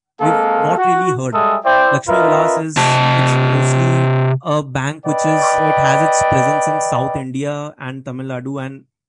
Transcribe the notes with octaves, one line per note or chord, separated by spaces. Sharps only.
G#3 A#3 C4 A4 A#4 F5
F#4
G3 G#3 A4 E5 G#5 D#6
E4 C5 D5 E5 G5
C#4 F4 A#4 B4 D#5 E5
C3 A5
B4 D5 D#5 G5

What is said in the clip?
we've not really heard. Lakshmi Vilas is, it's mostly a bank which is, know, it has its presence in South India and Tamil Nadu and